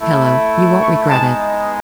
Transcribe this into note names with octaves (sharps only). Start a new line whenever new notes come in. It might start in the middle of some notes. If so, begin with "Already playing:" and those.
Already playing: A3 E4
C#6
G#3 B3 D#4 A5